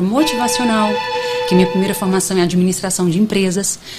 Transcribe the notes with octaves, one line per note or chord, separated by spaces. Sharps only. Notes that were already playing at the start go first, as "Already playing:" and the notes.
B4 A5